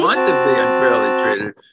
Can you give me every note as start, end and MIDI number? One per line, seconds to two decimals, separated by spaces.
0.15 1.31 60
0.15 1.31 66
0.15 1.31 81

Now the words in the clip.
want to be unfairly treated